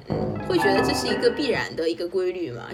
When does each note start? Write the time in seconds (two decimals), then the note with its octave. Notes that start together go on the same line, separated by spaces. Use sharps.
0.10 G#1 D2
0.36 E5 G#5
0.58 E3 C4 G5 A5
0.76 D#2 B2 D#4 G4
1.08 C#4 A4 B4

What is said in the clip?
嗯，会觉得这是一个必然的一个规律嘛？